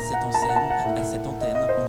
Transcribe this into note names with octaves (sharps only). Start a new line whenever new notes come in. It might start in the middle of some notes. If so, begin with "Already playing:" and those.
Already playing: A#2 A#5
F#5
A5
A#5
F#5
A5
F#5
A2
D#5
D#5
C5